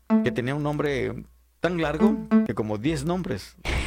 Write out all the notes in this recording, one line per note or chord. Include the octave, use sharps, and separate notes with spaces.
A3
A3
A3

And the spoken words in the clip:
que tenía un nombre tan largo que como 10 nombres.